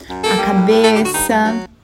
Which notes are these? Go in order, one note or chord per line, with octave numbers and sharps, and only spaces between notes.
F#2
A#3 A4
G3
A2
A2
A3 A4
G4
D3 F#4
G2 D#4
G2
F#3